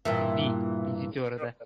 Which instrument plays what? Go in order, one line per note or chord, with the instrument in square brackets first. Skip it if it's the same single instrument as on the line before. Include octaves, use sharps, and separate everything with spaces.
[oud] G2 A#2 E3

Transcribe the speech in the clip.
Ви, визитеры, да.